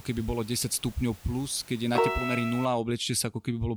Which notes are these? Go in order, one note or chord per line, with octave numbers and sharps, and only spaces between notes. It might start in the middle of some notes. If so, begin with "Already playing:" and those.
F#4 A#4 E5